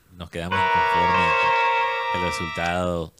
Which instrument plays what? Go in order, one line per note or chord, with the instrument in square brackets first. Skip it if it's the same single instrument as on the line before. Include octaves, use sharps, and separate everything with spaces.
[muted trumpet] A#4 [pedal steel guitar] B4 [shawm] C#5 [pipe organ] E5 A#5 D6
[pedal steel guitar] C5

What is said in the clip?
nos quedamos inconformes con el resultado